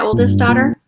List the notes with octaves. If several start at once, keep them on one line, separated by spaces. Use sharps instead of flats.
A#2
G2
A#2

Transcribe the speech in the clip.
oldest daughter,